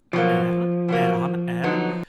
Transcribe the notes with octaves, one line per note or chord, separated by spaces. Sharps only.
B2 F3 F#3 A#3
B2 F#3 A#3
D3 F#3 B3 D#4